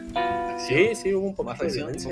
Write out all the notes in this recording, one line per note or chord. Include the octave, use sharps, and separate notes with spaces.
F4 F#4 B4 F5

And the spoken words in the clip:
acción. Sí, sí, hubo un poco más de acción, un violencia.